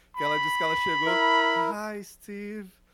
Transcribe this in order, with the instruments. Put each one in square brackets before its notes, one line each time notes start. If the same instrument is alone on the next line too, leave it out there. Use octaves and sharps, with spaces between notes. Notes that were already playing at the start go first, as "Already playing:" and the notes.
[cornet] B5
[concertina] E4 A#4